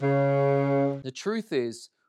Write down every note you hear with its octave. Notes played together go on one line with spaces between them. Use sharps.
C#3